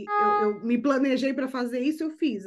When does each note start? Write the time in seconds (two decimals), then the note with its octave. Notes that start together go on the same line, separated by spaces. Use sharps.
0.08 G#4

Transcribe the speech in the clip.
eu, eu me planejei para fazer isso, eu fiz.